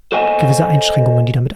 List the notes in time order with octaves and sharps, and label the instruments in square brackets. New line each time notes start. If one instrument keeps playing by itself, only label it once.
[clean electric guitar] A4 C5 C#5 D#5 G#5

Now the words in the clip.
gewisse Einschränkungen, die damit